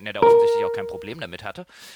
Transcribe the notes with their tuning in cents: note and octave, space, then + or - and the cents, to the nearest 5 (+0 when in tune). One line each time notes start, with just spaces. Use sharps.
A#4 +0